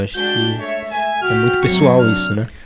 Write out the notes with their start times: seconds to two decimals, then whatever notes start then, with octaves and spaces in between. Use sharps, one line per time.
0.15 G#3 D4 F#4 G4 G6
0.60 A3 C#5 E5
0.91 G#5
1.22 C2 F#4 G4 F6 B6
1.62 G2 C3 F#3 C#6
2.00 D4 F6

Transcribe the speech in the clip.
Acho que é muito pessoal isso, né?